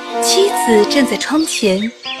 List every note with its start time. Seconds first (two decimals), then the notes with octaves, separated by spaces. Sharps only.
0.11 A#3
0.50 F#5 A#5
0.85 D4